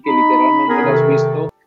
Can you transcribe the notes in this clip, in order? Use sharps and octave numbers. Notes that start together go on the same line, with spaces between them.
D#4 B5
B3 C#4 D#4 G#4 A#4
C3 D#3 A4